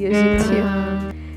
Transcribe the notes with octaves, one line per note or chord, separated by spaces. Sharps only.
G#3
G3